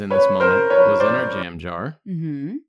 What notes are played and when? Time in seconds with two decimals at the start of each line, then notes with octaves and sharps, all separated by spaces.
0.10 B4 C#5
0.40 A#4 C5
0.70 B4 C#5
1.00 C5 D5